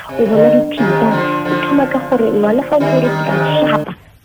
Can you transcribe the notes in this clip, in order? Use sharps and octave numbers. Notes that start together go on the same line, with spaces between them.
C3
C3
D3
C3 D#3
D3 F3
D3 F3
D#3 G3
D#3 G3
C3 D#3
D3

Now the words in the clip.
o bona dithipa e thoma ka gore ngwana ga ntse re tla o shapa